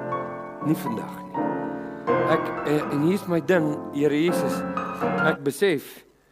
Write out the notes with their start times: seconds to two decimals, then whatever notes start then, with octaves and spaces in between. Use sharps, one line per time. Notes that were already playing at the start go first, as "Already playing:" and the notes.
Already playing: C3 F3 A3 D4
0.12 C#6
0.61 D#2 D3 F#3 C#6
0.86 B5
1.34 D#2 C#3 F3 A3 D4 A#5
2.07 C2 C3 F3 A#3 D#4 C6
2.32 C#6
2.57 E6
2.81 A2 E3 G3 D#6
3.54 G#2 F3 A3 C4
4.28 F2 C#3 F#3 A3 C4 E6
4.52 E6
4.77 D#6
5.01 D#2 D3 F#3 A#3 E6
5.18 F6